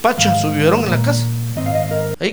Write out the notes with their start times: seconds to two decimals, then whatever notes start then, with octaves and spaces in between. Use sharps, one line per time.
0.17 G#2 D#3 G#3 F5
0.87 A#2 A#3
1.56 G#2 D#3 C4 D#5
1.66 F5
1.75 D#5
1.91 A#4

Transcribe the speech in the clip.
pacha, su biberón en la casa. Ahí